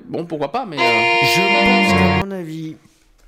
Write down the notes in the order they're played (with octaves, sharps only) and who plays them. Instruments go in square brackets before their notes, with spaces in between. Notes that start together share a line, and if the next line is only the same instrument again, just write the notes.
[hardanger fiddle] F4 A#4
[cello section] G3 D4
F#2 D3 C#5